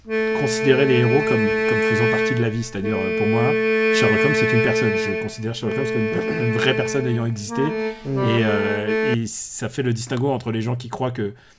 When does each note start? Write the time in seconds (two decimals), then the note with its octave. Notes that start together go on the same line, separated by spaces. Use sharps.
0.07 A3
2.83 A3
5.60 A3
7.45 A#3
7.68 A3
8.14 G3
8.37 A3
8.84 A3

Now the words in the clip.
considérer les héros comme, comme faisant partie de la vie. C'est-à-dire, euh, pour moi, Sherlock Holmes, c'est une personne. Je considère Sherlock Holmes comme une, vraie personne ayant existé. Mm. Et, euh, et ça fait le distinguo entre les gens qui croient que